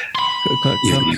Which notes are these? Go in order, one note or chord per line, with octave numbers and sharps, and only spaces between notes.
B5 C6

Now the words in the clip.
hva, hva,